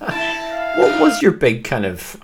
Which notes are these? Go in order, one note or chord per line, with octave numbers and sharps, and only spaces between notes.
E4 A5
F5
D4 D#4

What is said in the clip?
what was your big kind of?